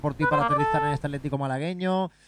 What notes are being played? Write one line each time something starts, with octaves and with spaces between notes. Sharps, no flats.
B4
C5
A#3
D5
A4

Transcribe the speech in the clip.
por ti para aterrizar en este Atlético malagueño,